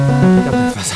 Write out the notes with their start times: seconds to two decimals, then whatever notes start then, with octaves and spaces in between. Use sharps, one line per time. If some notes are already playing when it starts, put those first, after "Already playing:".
Already playing: C#3
0.09 B3
0.22 F#3
0.37 B3
0.53 B3